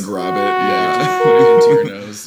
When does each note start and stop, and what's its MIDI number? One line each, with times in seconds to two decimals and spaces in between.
0.14 1.78 66
1.21 1.81 70